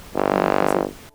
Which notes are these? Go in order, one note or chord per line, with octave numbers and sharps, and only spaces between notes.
G1